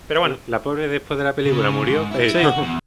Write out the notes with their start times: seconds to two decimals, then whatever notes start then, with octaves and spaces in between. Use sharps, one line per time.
1.45 C#3
1.85 G#2
2.11 E4
2.37 F#4
2.60 E2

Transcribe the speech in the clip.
Pero bueno, La pobre después de la película murió, pero... Sí.